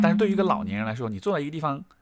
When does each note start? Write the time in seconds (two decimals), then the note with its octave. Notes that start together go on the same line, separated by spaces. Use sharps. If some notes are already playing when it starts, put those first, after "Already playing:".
Already playing: G#3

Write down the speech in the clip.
但是对于一个老年人来说，你坐在一个地方